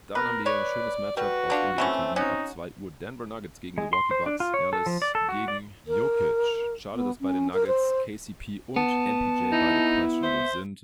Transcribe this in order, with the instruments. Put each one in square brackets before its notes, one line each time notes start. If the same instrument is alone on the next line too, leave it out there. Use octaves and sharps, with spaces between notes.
[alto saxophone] B3 [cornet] A#4 [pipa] B4
[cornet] B4 [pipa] C#5 [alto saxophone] D5
[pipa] G3 [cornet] F#4 [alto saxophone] B4
[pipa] D3 D4 F4
[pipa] E3 A3 C#4 [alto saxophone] C4
[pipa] C#4 F#4 [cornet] D#4
[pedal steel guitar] G#3
C6
C5
D4
F4
C#5
A4
F3
D5
A4
F#4
D5
[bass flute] A#4
B3
C#4
A#4
C5
[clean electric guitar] B3 [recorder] A5
[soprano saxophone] D#4 [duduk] E4
[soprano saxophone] C5 [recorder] E5